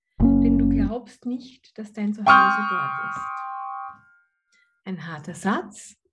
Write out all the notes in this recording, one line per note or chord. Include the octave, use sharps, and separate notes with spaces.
F#1 A#3 C#4
G5 C6 C#6 D#6 F6 G6